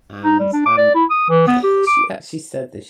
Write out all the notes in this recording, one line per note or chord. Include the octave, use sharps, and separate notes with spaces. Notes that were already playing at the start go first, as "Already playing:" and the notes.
D#4
G3
D4
D6
D5
E4
D#6
E3
B3
G4
D6